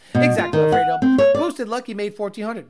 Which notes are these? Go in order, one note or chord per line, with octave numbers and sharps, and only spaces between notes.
B2
F4
D#3
F#5
C4
C#5
D5